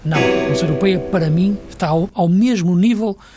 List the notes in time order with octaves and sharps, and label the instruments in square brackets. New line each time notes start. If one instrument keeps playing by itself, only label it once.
[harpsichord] G2 C3 E3 F#3 B3 A#5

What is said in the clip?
Não, a competição europeia, para mim, está ao, ao mesmo nível